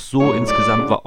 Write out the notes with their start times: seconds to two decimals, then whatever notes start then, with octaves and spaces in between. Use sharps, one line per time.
0.20 G#2 F#3 A3 E4 C#5
0.49 D5
0.78 C#3 G#3 D4 F#4